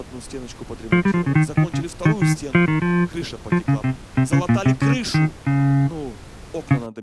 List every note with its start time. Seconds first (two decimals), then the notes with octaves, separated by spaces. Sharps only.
0.92 F3
1.05 G3
1.14 F3
1.26 C#3
1.35 D#3
1.57 D#3
1.74 C#3
2.05 D#3
2.22 D#3
2.55 F3
2.68 D#3
2.82 F3
3.52 F3
3.68 C#3
3.84 C3
4.17 C3
4.33 C#3
4.49 A#2
4.66 C3
4.82 C#3
5.14 D#3
5.47 C#3
6.71 C#3